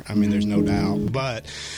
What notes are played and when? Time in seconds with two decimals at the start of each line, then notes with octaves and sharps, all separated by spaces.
0.14 G#2
0.55 E3 G#3 D4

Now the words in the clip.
I mean, there's no doubt. But